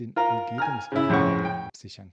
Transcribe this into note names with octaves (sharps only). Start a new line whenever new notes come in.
F4 A#4 A#5
G#5 A#5 F6
C#3 E4
F2 A2 C#3 F#5 C#6
G5